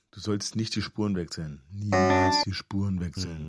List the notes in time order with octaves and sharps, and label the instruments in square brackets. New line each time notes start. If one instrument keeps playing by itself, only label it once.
[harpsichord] F#2
[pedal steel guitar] D4